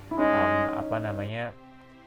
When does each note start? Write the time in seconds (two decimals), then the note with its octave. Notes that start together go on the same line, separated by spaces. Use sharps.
0.11 E4
0.18 G#3 C#4 D#4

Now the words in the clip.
um, apa namanya